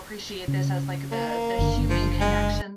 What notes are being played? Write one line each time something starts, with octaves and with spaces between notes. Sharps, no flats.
C#3
A#3
F#1 D3
F3
G#3